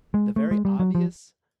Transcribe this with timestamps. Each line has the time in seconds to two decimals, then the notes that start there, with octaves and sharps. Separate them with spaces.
0.14 G#3
0.36 A3
0.51 G#3
0.65 G3
0.80 F#3
0.95 F3